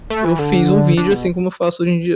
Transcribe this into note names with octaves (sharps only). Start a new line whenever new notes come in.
A3
E3
D3
D3
B2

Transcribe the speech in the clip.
eu fiz um vídeo assim como eu faço hoje em dia.